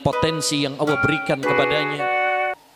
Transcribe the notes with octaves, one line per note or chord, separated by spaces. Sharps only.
B4 D#5
C#4 G5 D#6 F6
D4 F#4 G#4 B4
F#4 D5 F#5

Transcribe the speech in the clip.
potensi yang Allah berikan kepadanya.